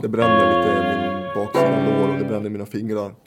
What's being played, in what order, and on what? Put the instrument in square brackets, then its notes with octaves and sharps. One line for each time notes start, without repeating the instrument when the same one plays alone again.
[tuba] F2 [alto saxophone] F4 [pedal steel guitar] C#5
[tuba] C#3 [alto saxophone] G3 [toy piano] F4 B4 E5